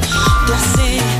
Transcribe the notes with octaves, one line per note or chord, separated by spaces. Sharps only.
F6
D6
C6